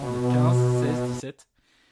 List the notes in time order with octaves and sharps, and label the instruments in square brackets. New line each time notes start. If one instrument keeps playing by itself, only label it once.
[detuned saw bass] B2